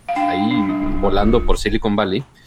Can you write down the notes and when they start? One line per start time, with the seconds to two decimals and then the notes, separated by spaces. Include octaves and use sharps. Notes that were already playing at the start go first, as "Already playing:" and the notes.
0.09 F5
0.16 D4 G5
0.34 D4
0.51 D4
0.69 G3
0.86 G3
1.04 G3
1.21 F4